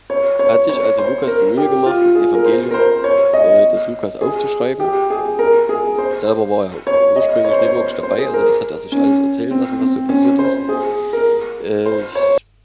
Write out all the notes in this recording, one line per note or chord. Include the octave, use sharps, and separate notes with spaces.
C#5
C#5
C#5
C5
A#4
G4
F4
G#4
A#4
C5
A#4
C5
C#5
D#5
G#4
G4
G#4
A#4
G#4
C5
C#5
D#5
C#5
C5
C#5
C5
C5
G#4
A#4
C#4
C4
C4
C#4
C5
G#4
A#4
C5
C#5